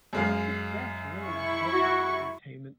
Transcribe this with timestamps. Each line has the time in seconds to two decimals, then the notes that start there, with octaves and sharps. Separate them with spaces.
0.13 F#2 G#3 F5
1.25 E4 C#6
1.72 F#4